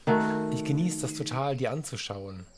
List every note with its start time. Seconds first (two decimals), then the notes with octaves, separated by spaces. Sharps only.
0.07 D#3 A3 F#4